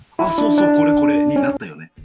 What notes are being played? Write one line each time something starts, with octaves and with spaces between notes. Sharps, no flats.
E4
D4
D4
C#4